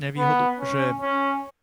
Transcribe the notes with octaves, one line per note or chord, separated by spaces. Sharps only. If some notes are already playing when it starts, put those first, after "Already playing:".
B3
C#4
C#4